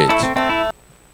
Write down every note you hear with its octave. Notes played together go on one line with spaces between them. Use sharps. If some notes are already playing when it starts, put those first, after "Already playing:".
Already playing: A4
A3 E4
C4
A3 C4
E4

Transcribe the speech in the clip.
het.